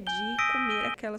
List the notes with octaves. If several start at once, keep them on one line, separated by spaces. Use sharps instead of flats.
G#5 G6 G7
D#6 E6 A#6 B6 D7 D#7
D#7 G7